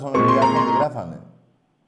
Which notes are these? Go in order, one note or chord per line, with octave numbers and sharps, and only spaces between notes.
A#2 G#3 C4 C#6
C6
A#5
C6